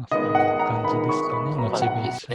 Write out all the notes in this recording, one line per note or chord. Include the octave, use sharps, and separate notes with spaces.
D#3 G#3 B3 D#5
F#5
A#5
D#3 G#3 B3 B5
C#6
B5
B2 F#3 B3 A#5
F#5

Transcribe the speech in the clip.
まあ、そんな感じですかね、モチベーション。